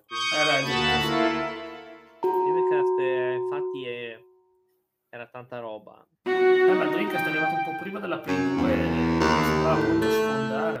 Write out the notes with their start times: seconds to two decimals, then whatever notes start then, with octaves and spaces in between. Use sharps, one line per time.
0.11 C#6 D#6 G6
0.63 D2 A#3 F#4 A5 B5
0.97 A#3 E4 F4 A4
2.23 F#4 A#5
6.26 F#4
6.72 D#4
7.10 G5
8.27 F#2
8.57 E2
9.20 D#2
9.73 A2
10.01 A3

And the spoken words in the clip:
Quindi. Eh beh, Drinka sì. Dreamcast eh, infatti è... era tanta roba. Eh, ma il Dreamcast è arrivato un po' prima della Play 2 e sembrava pronto a sfondare,